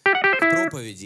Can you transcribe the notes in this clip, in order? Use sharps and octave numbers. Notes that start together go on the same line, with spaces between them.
G4
F#5
G4
C5
E4